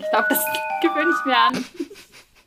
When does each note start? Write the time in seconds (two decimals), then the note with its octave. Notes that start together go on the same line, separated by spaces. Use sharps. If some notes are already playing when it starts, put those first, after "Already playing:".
0.02 D#5
0.17 F#6
0.31 A5
0.47 D#7
0.70 G5
0.85 D6
1.00 F#6
1.12 D#6
1.34 C6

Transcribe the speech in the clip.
Ich glaube, das gewöhne ich mir an.